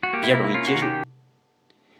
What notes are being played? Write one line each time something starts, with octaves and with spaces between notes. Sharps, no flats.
F#4
A#3 G4
E4
A#3 E4
E4
C#4 F4
F#4
D#3
G4